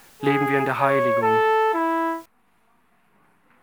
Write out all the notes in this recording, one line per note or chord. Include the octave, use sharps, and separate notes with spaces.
G#4
C#5
A4
E4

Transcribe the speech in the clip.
leben wir in der Heiligung.